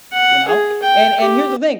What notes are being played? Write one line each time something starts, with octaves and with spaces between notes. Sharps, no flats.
F#5
G#4
G5
G4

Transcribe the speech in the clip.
you know? And and here's the thing.